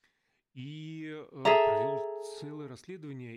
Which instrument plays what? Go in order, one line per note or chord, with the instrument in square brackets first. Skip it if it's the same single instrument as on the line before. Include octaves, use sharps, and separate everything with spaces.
[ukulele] G#4 A4 E5 A#5